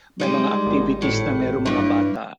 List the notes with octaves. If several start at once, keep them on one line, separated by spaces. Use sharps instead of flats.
G3 G#3 D#4
G#1
A2
G2 E3